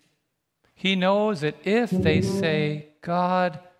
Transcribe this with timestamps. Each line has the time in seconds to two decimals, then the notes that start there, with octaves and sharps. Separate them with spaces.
1.91 F#3
1.99 G2
2.07 F#3
2.15 A#2
2.23 G3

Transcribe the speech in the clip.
He knows that if they say, God,